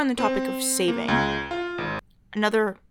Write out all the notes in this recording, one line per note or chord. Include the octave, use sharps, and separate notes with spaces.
C4
A#3
C#2
F4
G#1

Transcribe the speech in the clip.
on the topic of saving, another